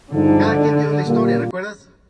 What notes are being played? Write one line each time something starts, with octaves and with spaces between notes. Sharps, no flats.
G2 D3 F3 G#3 D#4
A#2 G3 A#3 F4